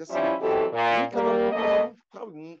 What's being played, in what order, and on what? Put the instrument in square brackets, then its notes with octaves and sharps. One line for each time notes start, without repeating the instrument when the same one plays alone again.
[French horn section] F3 G3 C#4 E4
B2 E3 F#3 C4 G4 A4
A#2
G3 A#3
F#2 B2 A3 A#3 D#5